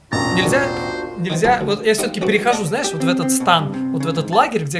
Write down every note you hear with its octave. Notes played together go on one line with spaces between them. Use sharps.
E1 A1 D4 F4 F#4 A#5 A6
C5
D#3 E3 C4
C4 F4 G#4 F5 G5 A5
D2
C4 D#4 G4 F5
B1 G2 A3 C4 F#4 G4
D5 D#5 A5 D6
G4
C4
C4
B2
G2
C3
C#3
G#2
A5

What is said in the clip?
Нельзя, нельзя, вот я все-таки перехожу, знаешь, вот в этот стан, вот в этот лагерь, где